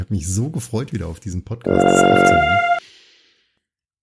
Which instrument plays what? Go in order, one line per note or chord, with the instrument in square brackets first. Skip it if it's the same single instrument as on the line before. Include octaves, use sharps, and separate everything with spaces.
[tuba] F#1 [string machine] F5